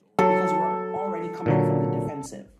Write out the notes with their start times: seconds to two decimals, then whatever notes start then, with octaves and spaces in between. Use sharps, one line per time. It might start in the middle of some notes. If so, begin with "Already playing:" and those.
0.19 F#3 A4
1.46 A#2 D3 F#3